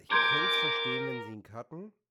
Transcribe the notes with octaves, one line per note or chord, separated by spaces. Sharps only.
A#4 C6 D6 G6 G#6